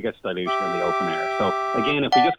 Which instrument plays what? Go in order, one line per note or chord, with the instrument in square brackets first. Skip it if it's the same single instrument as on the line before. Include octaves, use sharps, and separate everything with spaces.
[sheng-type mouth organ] G4 E5 D6
[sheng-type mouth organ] D5 A5 [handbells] F#5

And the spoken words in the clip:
gets diluted in the open air. So again, if we just